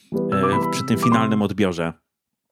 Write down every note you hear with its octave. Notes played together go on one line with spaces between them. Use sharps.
E3 G3 B3
C3 E6
D6
E3 G3 B3 B5
B5
C3
E3 G3 B3
D6
C3 C6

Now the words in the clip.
y, przy tym finalnym odbiorze